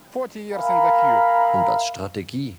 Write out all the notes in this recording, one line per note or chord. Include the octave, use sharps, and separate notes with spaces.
A#4 E5 F5 G#5 A#5 B5